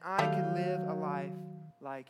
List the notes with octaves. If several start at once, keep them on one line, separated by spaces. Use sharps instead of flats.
D#3 F#3 G3 A3 F5 G6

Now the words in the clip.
I could live a life like